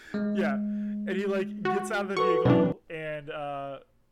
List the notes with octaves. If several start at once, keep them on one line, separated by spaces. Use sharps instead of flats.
G#3
F#4
F#4 A4 B4 C#6
B2 E3 F#3 C#4 D4 B4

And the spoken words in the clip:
yeah and he like gets out of the vehicle and uh,